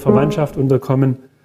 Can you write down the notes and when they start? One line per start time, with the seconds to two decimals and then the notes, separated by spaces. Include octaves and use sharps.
0.08 G#3